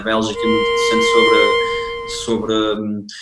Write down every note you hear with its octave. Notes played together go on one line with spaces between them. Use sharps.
A#4 C6